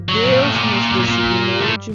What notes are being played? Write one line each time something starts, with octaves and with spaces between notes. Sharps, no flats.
F#3
A#2
A2
A#2
A#2
A2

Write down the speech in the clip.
Deus nos designou de